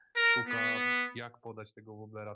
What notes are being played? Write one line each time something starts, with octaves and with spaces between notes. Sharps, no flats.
A#4
B3